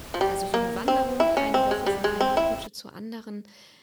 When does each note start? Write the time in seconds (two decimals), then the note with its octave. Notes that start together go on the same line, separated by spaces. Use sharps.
0.14 F3
0.21 G3
0.54 A#3
0.88 C4
1.20 E4
1.37 C#4
1.54 C4
1.71 G#3
1.86 G3
2.04 G#3
2.21 C4
2.37 E4